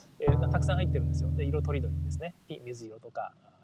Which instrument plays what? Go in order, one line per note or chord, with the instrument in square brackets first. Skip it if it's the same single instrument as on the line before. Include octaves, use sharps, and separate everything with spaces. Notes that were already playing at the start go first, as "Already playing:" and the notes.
[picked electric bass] E2 B2 D3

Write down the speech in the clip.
えー、がたくさん入ってるんですよ。で色とりどりですね。水色とか。